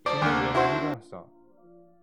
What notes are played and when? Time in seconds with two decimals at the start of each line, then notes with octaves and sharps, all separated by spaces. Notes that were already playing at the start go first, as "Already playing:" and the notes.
0.06 C5 D5 A5
0.22 D2 A#3 D4
0.55 E4 F#4 C5